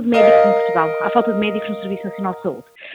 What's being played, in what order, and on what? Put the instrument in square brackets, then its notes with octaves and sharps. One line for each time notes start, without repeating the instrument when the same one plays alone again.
[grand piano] A#4 D#5 F5